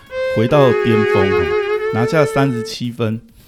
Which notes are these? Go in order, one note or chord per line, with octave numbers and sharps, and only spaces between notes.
C5
F#4 G#4
A4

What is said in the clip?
回到巅峰哈，拿下三十七分，